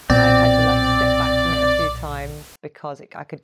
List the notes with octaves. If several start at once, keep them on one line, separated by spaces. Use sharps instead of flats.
B1 A#2 B3 C4 D5